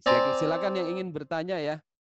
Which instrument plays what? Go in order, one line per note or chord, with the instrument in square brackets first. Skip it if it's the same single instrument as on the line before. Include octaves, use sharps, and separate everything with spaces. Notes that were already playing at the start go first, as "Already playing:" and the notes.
[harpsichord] C4 D5 G#5 A#5 C6 D6